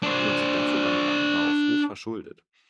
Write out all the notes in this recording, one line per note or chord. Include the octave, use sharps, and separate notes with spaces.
D4 C5